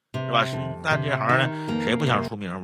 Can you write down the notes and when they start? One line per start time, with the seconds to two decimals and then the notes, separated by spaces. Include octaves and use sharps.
0.14 C3
0.52 F2
0.91 C3
1.29 D#3
1.68 F2 A#3
2.06 C3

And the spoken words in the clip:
是吧？是干这行呢，谁不想出名？